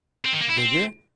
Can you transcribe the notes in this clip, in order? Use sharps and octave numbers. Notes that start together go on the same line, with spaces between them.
C4
D#3
A#3
E4
C4